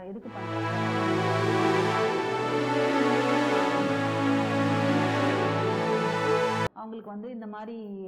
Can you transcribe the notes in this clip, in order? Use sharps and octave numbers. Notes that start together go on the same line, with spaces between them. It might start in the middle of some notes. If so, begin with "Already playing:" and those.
A2 E3 E4
F#4
G4
A4
B2 A4
D4
C#4
B3
B3
A2 E3 C#4
D4
F#4
G4
A2 E3 A4
B4
A4